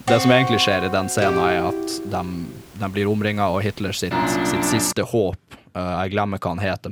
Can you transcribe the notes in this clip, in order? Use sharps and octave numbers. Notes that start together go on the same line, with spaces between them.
C4 F#4
E4 G4
C2 F#2 A#2 D4 F4 A#5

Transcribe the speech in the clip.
Det som egentlig skjer i den scenen, er at de, de blir omringa, og Hitler sitt, sitt siste håp uh, Jeg glemmer hva han heter,